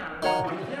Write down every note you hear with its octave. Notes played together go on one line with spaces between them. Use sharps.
D#3 F#4 C#5 F#5 A#5